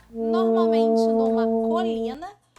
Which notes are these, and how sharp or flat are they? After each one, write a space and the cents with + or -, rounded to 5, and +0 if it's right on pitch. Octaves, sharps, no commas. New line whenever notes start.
A3 +45